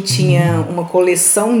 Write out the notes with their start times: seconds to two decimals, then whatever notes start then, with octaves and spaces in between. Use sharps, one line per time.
0.10 B2
0.19 D3
0.29 C#3
0.38 D#3
0.48 A2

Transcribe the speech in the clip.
tinha uma coleção